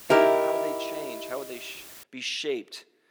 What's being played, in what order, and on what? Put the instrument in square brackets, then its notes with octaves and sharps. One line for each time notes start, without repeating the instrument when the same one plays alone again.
[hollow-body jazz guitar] D#4 G4 A#4 [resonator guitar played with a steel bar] E4